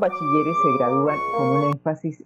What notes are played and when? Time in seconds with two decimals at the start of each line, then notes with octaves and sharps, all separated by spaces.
0.09 F#3 D6
0.34 C#2
0.58 C#3
0.83 A#3
1.08 C#2 C#6
1.33 A#3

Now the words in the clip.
bachilleres se gradúan con un énfasis